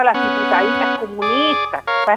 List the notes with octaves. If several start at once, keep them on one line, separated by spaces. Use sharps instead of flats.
B3 C#4 F#5
G#4 D5 D6
A#4 C#5 F5